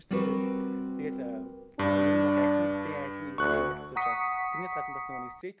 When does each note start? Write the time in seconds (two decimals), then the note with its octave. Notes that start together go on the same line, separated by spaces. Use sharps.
0.11 G3 C4 F#4 A#4 B4
1.79 G2 D4
3.38 D2 C#6 F#6
3.96 F#5 A#5 C#6 D#6 B6 C#7